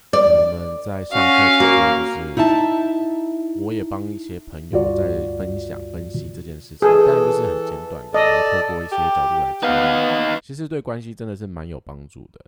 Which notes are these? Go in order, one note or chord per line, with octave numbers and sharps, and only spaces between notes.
D5
C#4 F#4 F5
A#3 F#4
D#4 E4 E5 A5
D2 G2 F4 F#4 D5
E3 G#4 A4
A4 D5 D#5
G4
B3 D#4 F5